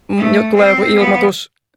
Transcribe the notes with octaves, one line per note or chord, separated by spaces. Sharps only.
A3
C4 C5
F3 B3